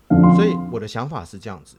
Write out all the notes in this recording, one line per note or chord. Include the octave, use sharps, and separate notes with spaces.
F2 D3 F3 C4 F5
C6